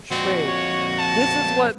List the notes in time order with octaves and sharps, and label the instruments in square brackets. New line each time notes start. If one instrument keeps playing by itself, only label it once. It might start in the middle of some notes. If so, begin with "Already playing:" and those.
[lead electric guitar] F2 A#2 [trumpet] C4 [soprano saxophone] F#4
[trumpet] C#5
A5